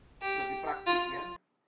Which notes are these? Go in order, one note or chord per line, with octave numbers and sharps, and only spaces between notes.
G4
F4